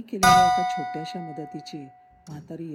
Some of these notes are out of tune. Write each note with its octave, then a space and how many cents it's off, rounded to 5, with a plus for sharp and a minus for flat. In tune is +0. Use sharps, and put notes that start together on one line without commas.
F#5 -15 B5 -5 D#6 -35